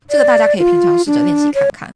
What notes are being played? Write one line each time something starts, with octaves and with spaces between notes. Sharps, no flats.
D5
F4
D4
C#5